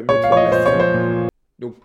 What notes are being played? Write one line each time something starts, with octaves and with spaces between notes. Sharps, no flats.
A#2 C#5
F5
F3 C#5
D#5
A#2 C5
C#5
F3
C5
A#2